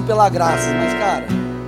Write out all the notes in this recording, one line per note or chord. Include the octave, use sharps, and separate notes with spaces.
D3 B3 F4 A#4 C5 E5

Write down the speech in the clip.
pela graça, mas cara,